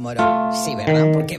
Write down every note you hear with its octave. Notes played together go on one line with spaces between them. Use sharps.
A3 F4
D#3